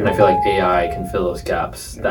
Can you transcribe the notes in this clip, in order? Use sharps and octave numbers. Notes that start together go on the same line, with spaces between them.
A4
G#5
F5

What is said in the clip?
and I feel like AI can fill those gaps Yeah.